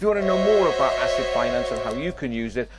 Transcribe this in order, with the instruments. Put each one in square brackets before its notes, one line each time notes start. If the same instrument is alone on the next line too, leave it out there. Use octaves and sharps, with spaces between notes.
[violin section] F#4 C5 C#5 D#5 E5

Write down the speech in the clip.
you want to know more about asset finance and how you can use it,